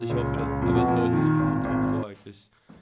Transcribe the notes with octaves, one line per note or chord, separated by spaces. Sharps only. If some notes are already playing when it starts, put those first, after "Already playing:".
Already playing: A#2
C#2
C#2
F2 A#2
B2
F2 A#2
D#3
G#1
G#1